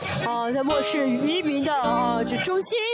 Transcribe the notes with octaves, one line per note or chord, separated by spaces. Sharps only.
D#4 E4 G#4
B1 D4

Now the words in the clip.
啊、在末世渔民的啊、这中心